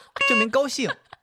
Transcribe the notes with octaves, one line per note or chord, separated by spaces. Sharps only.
C#5